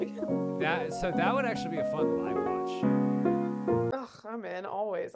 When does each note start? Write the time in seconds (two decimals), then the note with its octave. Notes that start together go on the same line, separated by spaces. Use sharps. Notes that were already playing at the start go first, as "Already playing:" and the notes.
Already playing: G#3 C#4
0.18 D#5
0.28 C#3 F#3 A#3 C#4 C#5
0.70 B4
0.81 A#4
0.91 F5
1.02 F#5
1.13 C#3 G#3 B3 F#5
1.35 F#5
1.55 F#5
1.77 D#5
1.98 F3 A#3 C#4 A#4
2.12 A#4
2.26 F#4
2.36 G#4
2.46 F#4
2.83 C#3 G#3 B3
3.25 F4
3.68 A#2 F3 A#3 F4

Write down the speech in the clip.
That so that would actually be a fun live watch. Ugh, I'm in always.